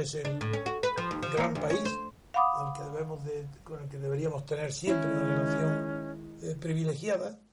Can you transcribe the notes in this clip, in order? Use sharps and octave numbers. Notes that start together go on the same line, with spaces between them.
D4
A2
C#4
F#4
B4
F3
D#2
F3
A#3
D2
C#4
C5
F5 F#5 B5 D6 D#6
D#3 G#3 C#4 E4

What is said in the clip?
es el gran país al que debemos de, con el que deberíamos tener siempre una relación eh, privilegiada